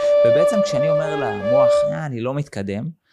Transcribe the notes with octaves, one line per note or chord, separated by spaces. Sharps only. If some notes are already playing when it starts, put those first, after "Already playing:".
Already playing: D5
D5
G#4
D5